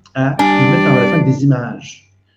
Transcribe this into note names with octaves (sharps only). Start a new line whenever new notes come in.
G3 D4 D5 G#5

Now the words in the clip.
à me mettre en relation avec des images,